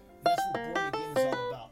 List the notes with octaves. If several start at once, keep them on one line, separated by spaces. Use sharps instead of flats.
F5
G5
A#3
G4
A4
C4
B4